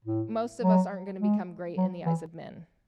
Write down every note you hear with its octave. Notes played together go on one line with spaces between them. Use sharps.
A2
F#3
G#3
F#3
E3